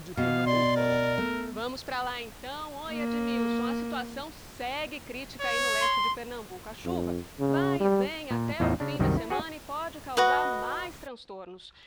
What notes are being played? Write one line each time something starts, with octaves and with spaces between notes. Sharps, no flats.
B2 F5
D5 C6
A#4
A3
A#3
C#5
C6
F2
C#3
G3
A#2
E2 A2 D#4 F4 C5 F5
C#3 D4
C2 F#2 D#3 G3 G5
E4
F#4 G#4 F#5 G#5
F#4 B4 D#5